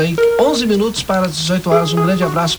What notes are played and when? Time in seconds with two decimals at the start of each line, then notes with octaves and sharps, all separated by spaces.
0.18 A#4
1.71 G#4
1.97 G#4
2.22 F#4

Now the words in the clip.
aí 11 minutos para as 18 horas. Um grande abraço,